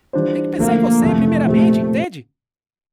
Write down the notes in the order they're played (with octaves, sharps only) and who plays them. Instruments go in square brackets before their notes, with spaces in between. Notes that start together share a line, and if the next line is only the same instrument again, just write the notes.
[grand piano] E3 G3 D4 F4 C5
[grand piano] D3 F3 A3 [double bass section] A#3
[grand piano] F2 C3 E3 [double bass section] A3
[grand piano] A#2 F3 C4 G4 [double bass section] A3